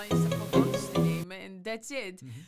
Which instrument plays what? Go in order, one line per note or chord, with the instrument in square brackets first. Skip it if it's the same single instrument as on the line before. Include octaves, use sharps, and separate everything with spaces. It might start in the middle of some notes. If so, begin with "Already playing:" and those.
[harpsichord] E2 D#5
C#5
C3 F3 G#3 C#4 C5
C#5
E2 D5